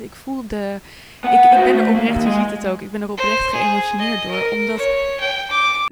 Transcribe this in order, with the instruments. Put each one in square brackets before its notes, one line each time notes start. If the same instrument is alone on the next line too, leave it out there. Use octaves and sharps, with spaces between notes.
[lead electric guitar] B3 F#5
F#4 C5
A3
A#3
D#2
G#3
[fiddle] C5
G#4
D#5
A#4
C#5
G5
D6